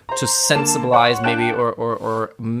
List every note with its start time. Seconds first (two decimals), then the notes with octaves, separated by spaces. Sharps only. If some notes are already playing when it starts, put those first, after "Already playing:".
0.09 C5 A#5
0.55 D3 A#3 A5 E7
0.93 C#5 F#5 C6 C#6
1.24 D4 F4 G5 A5 F#6 E7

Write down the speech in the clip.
to sensibilize maybe or, or, or